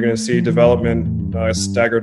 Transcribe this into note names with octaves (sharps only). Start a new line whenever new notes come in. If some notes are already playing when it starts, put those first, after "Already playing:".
Already playing: A3
F3
E3
F2
E2
A2
G2
F2
G2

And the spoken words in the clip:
going to see development uh, staggered